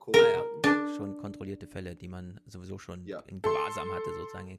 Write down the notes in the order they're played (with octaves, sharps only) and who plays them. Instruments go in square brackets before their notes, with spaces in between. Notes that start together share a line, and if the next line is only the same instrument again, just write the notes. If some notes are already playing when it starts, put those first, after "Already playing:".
[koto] A#4
D4
[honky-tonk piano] A4 C6